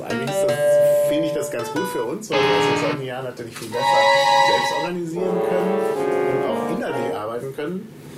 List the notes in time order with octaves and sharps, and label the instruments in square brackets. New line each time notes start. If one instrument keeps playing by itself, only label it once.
[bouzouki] A#3
G3
D3
A4
B4
[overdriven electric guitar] D3 D#4 [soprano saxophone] G#4
[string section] C#5 G#5 A#5 B5 B6
[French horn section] A2 F#3 G3 G#4 A4
D2 G2 F3 C#4 F#4 G#4
G#2 D3 G#3 A#3
C#3 F3 C4 A#4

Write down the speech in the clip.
Eigentlich ist das, finde ich das ganz gut für uns, weil wir uns in solchen Jahren natürlich viel besser selbst organisieren können und auch inhaltlich arbeiten können.